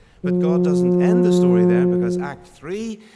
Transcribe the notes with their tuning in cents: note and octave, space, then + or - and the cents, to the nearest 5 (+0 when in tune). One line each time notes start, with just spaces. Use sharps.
F3 +40